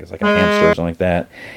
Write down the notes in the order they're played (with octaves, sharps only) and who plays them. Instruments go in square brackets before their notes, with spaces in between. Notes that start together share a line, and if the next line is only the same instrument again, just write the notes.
[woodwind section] G#3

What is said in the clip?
it's like a hamster or something like that,